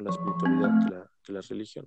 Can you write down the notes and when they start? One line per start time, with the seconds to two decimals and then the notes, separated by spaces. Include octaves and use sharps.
0.09 F3
0.28 F3
0.45 C4
0.64 A3